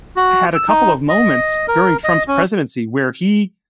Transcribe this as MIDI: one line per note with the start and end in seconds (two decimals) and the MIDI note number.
0.16 0.45 66
0.55 0.67 88
0.68 0.93 63
1.09 1.66 75
1.68 1.97 70
2.04 2.23 75
2.28 2.43 61